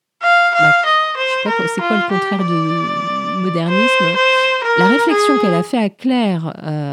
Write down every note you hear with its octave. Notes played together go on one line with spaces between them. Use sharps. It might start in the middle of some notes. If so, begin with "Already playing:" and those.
F5
F5
D#5
C5
A#4
F4
G4
D5
C5
C5
A#4
G#4